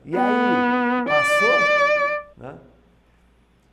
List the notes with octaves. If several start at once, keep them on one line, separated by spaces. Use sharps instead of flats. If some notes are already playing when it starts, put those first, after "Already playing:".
B3
D5